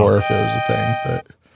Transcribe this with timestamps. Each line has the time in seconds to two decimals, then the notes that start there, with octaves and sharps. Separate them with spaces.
0.18 D#5 G5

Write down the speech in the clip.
door if it was a thing, but